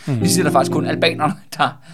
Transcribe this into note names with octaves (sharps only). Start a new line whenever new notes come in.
A#2 F3 C4 D#4 G4
F4
A#2 F3 C4 D#4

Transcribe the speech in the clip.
Mm. Det sidder der faktisk kun albanerne, der